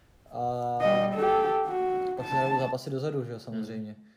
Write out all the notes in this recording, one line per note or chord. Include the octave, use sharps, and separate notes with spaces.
G3 D#5
G4 A4
F#4
A5